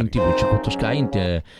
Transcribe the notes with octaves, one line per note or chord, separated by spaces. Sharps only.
F#2 C#3 F3 C4 D#4 C5
G#2 F#3 C#4
C#3